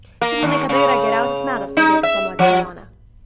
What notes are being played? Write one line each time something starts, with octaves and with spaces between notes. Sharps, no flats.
A#3
D#2
C#3
D#4
E5
F3